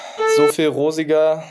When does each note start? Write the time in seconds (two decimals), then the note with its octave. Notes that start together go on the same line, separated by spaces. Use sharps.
0.19 A4